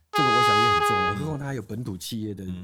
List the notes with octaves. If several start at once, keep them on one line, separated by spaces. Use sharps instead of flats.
G#4
G#4